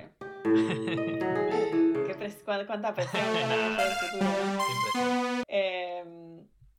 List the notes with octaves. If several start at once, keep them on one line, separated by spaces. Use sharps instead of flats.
G4
A2
D#5
F#3
G#4
A4
E3
C#3
A3
F5
G3
C6
B3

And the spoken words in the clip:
Eh, uh, qué cuánta presión para yo del futuro, ¿no? Sin presión. Em,